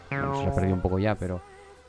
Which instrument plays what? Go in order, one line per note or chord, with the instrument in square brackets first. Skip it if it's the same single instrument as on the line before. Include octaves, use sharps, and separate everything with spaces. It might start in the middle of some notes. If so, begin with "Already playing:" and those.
[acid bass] C#3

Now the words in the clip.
Bueno, eso se ha perdido un poco ya, pero